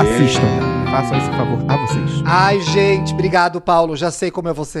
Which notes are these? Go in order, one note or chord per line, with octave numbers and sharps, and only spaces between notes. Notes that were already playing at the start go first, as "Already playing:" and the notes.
Already playing: E4 F#4
E2 B2 G3 E4 F#4
D#4 F4
F4 G4
E2 C#3 E3 G3 F#4 G#4
G#4 A#4
A4 B4
D2 C#3 E3 A#4 C5
A#4 C5
D#2 D#3 G3 A4 B4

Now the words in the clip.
assistam, façam esse favor a vocês. Ai, gente, obrigado, Paulo. Já sei como você